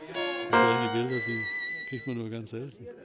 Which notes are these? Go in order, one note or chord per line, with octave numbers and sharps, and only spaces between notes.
F4 C#5
A#3 C5 F#5
B6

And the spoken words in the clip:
Solche Bilder, die kriegt man nur ganz selten.